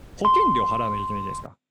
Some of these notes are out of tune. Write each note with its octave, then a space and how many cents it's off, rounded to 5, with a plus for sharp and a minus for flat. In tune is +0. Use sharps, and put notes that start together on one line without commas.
C6 -5